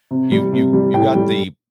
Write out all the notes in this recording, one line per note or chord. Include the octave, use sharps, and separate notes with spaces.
C3
G3
C3
G3
A2 G5
G3